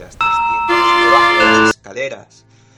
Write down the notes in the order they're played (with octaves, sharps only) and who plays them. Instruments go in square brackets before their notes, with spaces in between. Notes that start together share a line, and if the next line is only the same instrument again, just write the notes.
[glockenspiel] A#5 E6 E7
[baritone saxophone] F4 [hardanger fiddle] D5 C6
[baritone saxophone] A2 [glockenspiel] F#6 E7 F7